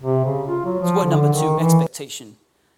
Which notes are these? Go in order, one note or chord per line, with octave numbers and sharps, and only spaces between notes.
C3
C#3
F4
F#3
F3
D3
D#3
E3